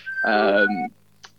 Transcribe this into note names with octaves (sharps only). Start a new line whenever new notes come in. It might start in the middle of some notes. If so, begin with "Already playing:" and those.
G6
G4
F#6
F#5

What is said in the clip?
Um,